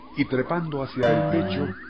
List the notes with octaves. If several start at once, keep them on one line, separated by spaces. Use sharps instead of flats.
D#3 B4 D5 F5
G2 F#3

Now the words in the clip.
y trepando hacia el techo